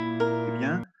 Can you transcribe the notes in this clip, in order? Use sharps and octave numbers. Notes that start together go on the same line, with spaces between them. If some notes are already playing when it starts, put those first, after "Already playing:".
Already playing: A#2 E4
A#4